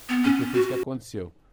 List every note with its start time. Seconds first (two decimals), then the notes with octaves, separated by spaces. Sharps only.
0.09 B3
0.24 C#4
0.54 F#4